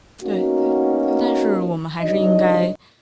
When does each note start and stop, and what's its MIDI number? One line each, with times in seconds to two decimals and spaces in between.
0.22 1.73 58
0.22 1.73 59
0.22 1.73 61
0.22 1.73 63
0.22 1.73 66
2.01 2.73 37
2.01 2.73 43
2.01 2.73 54
2.01 2.73 62
2.01 2.73 63
2.01 2.73 75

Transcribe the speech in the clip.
对对。但是我们还是应该